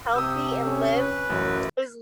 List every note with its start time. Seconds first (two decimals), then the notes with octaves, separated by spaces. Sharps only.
0.14 C3 D#6 E6 G6
0.67 C#4
0.99 B4
1.30 A1 F#2